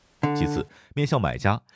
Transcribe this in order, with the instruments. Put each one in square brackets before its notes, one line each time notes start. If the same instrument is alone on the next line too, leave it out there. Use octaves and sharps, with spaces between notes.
[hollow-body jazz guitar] D3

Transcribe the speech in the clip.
其次，面向买家，